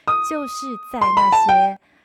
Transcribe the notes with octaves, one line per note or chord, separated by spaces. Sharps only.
D#6
C6
B5
A5
G5